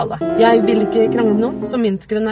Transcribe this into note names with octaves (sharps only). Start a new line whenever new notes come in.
F3 E4
F4
F#4
G#3
F#4
G4
G#3 F4
C3
G#3
G#3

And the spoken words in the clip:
alle. Jeg vil ikke krangle med noen, så mintgrønn